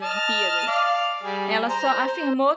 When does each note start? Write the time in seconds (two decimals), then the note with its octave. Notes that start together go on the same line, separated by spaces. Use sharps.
0.02 D#5 A5 F6
0.68 D5 F5
1.23 G3 G#4
1.69 C5 A#5
2.06 C5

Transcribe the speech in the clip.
Olimpíadas. Ela só afirmou